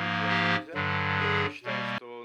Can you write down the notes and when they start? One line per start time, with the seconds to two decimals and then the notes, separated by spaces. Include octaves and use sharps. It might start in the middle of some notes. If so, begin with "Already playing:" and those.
Already playing: G#2 F3 A#3
0.29 G4
0.74 G2 D3 F#3
1.19 G#4
1.63 B2 G3 A#3